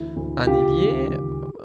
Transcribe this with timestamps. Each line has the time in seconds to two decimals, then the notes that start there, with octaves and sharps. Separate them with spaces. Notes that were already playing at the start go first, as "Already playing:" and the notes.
Already playing: D2 E3 E4
0.16 D2
0.47 C#2 F4 G4
0.78 D#3
1.09 C#2